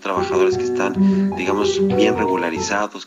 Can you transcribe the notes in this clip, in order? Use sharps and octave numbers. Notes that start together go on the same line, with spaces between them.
G4
F#4
B2
G3
G3
G#5
G4
G4
G3
B2
A#4
A4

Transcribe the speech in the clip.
trabajadores que están, digamos, bien regularizados,